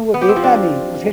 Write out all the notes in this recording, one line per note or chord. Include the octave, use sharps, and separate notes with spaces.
B3
G4
C4
F3
D4